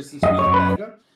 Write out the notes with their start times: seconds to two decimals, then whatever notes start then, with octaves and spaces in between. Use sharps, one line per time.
0.23 F#2 D#5
0.39 C#5
0.46 F#2
0.54 B4